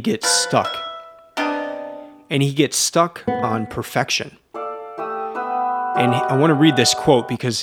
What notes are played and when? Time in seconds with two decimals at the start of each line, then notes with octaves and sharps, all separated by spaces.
0.23 F3 B4
0.65 E5
1.37 C3 B3 D4 D#5
3.27 B3
4.54 A4 D5 F5
4.98 A3 G4 D#6 E6
5.35 B3 B4 D#6 E6
5.95 G3 F#4 D5
6.08 D#5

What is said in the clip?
gets stuck. And he gets stuck on perfection. And I want to read this quote because